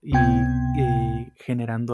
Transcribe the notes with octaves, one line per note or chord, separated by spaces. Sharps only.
C#2 C3 B3 G5 G#6